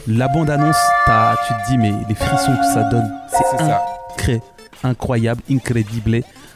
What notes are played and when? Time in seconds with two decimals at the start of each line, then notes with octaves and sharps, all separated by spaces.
0.15 F5
0.60 D5
2.21 C#4 F5 F#5
3.33 C5 F5 A#5